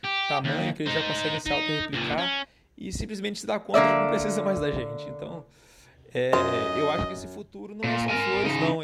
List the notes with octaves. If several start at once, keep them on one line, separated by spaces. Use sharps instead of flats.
G4
D#2
D#4 C5
D#4
C#2 A#2
C#4
D3 A#3 D5 E5
F#2 F4 D#5
A#2
A#4 G#5
C#3 D#4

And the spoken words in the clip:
tamanho que eles já conseguem se auto-replicar e simplesmente se dar conta de que não precisa mais da gente. Então, é, eu acho que esse futuro não é só flores, não.